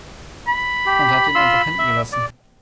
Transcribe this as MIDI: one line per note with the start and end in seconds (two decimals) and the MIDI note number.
0.47 2.07 83
0.86 1.27 67
1.35 1.62 65
1.35 1.62 84
1.35 1.62 88
1.79 2.01 76
2.12 2.26 74